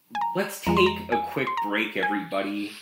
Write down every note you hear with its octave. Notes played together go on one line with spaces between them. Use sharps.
G#5
A#5
F2 F3 G#3 A#5
C6
A#5
G#5
C6
A#5
G#5